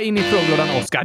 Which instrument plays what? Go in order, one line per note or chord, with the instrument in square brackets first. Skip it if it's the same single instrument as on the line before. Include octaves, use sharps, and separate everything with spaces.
[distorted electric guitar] G2 D4 [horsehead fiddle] F4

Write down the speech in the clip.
in i frågelådan, Oscar?